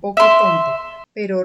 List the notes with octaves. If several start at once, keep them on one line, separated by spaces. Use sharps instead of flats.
E5 C6